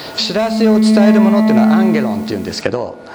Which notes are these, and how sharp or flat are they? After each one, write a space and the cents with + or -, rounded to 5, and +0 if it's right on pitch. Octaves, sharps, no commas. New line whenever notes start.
A3 -20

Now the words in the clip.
知らせを伝えるものっていうのはアンゲロンっていうんですけど